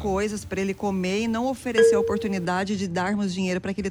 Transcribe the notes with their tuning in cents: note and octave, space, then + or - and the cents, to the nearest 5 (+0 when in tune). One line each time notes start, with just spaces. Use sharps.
A#4 -30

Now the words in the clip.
coisas pra ele comer e não ofereceu a oportunidade de darmos dinheiro pra que ele